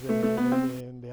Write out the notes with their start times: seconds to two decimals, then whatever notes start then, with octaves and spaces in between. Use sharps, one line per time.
0.09 A3
0.23 A3
0.37 B3
0.52 C4